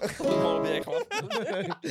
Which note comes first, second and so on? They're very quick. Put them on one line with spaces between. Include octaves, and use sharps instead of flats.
C#4 E4 G#3